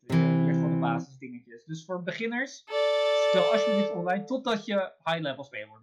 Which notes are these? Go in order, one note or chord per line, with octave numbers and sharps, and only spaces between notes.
C3 E3
A4 D5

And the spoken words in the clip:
Je leert gewoon de basisdingetjes. Dus voor beginners, speel alsjeblieft online totdat je high-level speler wordt.